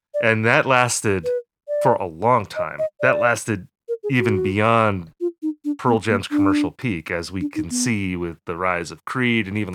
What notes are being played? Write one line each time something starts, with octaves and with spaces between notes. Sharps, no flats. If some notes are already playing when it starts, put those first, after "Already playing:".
D5
B4
D5
D#5
D#5
D5
A#4
G#4
F#4
F4
D#4
D4
B3
A#3
D4
D4
D#4
B3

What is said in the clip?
and that lasted for a long time. That lasted even beyond Pearl Jam's commercial peak, as we can see with the rise of Creed and even